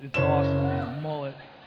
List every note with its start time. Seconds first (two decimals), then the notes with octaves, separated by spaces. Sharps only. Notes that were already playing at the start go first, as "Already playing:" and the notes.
0.14 F#1 C#4 C5 E7